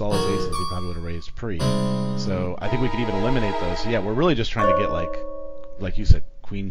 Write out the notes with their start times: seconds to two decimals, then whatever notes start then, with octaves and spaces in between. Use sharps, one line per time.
0.10 B1 D#3 F#4 A#4 G#5
0.53 C#6 D6
1.60 C3 G3 G#3 D#4
2.62 D#4 E4 G#4 A#4 E5
4.59 D#4 C5 C#5 D#5 C#6